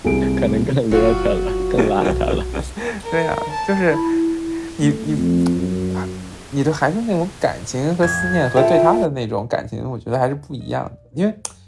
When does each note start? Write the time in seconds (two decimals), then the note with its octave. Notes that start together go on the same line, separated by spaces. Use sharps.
0.05 C2 G#4 D7
0.91 F#1 F#3 F4 F#4
2.10 B1
3.02 A#4
3.51 A5
3.92 E4
4.83 A3
5.16 F2
5.57 F#2
8.03 F2 G#6
8.57 E4 F4 A4 E5 G5